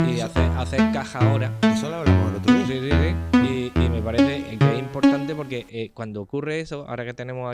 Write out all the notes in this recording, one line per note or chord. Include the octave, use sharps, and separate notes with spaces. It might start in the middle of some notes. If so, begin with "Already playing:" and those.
Already playing: E3
E2
A3
A2
A3
F#2
B3
E2
B3
E2
C#4
C#3
C#4